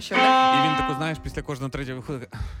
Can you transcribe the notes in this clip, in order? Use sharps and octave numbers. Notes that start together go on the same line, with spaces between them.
C4